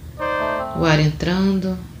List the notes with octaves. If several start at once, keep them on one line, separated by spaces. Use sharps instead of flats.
D#4 C5 D5
A3
C4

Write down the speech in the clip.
o ar entrando